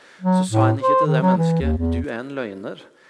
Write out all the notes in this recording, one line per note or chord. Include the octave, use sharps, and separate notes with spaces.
F#3
A2
C5
D#3
F#3
E3
D#2
E2